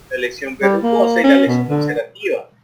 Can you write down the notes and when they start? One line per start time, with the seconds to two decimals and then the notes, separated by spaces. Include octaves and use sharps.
0.62 G3
0.83 A#3
1.23 C#4
1.47 B2
1.69 D3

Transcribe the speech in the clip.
la lesión verrucosa y la lesión ulcerativa.